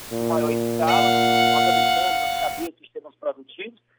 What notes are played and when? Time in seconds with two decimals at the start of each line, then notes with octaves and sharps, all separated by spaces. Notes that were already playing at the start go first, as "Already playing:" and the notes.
0.13 A#2
0.87 F5 F#5